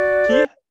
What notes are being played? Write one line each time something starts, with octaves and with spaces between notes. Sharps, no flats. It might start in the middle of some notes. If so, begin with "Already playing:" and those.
Already playing: F#4 D5
A4 C5